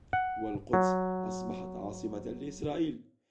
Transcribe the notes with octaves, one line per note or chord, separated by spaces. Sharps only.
F#5
F#3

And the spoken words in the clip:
والقدس أصبحت عاصمة لإسرائيل